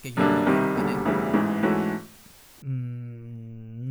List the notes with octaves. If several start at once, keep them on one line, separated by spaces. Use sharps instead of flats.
F#2 D3 G3 A#3 D4
C2 C3 D#3 G3
E1 D#2 D3 G3
E1 D2 C#3 E3 G3
A1 G#2 E3
G#2 E3 A3 C#4 F#4